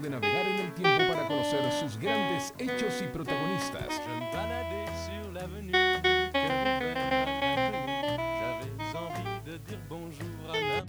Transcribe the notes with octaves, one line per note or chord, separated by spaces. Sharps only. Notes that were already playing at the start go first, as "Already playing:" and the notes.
G#4
G4
F#4
E4
D4
C#4
B3
C#4
D#4
D4
D#4
E4
F#4
F#4
C#4
C4
C4
B3
C4
C4
C#4
C#4
C4
C4
C#4
D4
E4
D#4
E4
F4
G4
A4
G#4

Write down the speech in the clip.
de navegar en el tiempo para conocer sus grandes hechos y protagonistas. Je me baladais sur l'avenue, le cœur ouvert à l'inconnu. J'avais envie de dire bonjour à n'importe